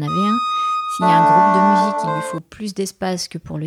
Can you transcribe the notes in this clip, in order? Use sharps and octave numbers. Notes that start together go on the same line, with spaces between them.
D#6
A3 D4
C5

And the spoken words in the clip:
avez un. S'il y a un groupe de musique, il lui faut plus d'espace que pour le